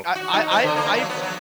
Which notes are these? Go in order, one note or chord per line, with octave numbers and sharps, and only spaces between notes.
F#4
D#4
C4
D3
A#3
F#3
B3
F#3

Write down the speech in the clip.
it. I, I I